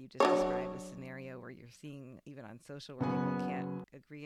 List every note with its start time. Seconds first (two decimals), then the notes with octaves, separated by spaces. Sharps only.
0.20 F#3 D4 C#5
3.01 F#1 C#3 F#3 B3 F#5 G#5